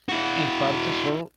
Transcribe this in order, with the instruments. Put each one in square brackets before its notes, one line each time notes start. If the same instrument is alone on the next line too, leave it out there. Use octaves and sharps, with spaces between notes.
[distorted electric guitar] E4 F#4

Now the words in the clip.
y parte son